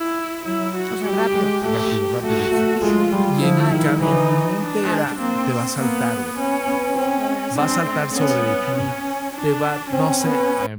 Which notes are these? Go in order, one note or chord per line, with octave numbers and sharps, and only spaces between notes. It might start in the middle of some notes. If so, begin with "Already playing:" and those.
Already playing: E4
F#3 E4
F#4
G3 G4
G#3
A3 G4
A3 F#4
A3
G#3 F4
G3
F3 E4
D#3
E3 D#4
D4
A#3 C4
A#3 B3
B3 C#4
B3
C4 C#4
C4 D4
B3 C#4
C#4
D4
C4 C#4
B3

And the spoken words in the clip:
O sea, rápido. rápido, rápido. dije- Híjole, no. y en, Ay, mi, qué miedo. en mi mente Ay, era, qué miedo. te va a saltar, güey. No, pero Va a saltar sobre de ti, te va, no sé,